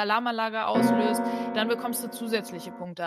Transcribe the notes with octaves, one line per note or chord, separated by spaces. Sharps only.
C3 F#3 A#3 B3